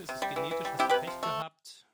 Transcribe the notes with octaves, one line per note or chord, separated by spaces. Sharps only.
C3
G3
E3
E3
G3
C3 E4 G4
G4 B4
C3
F3
A3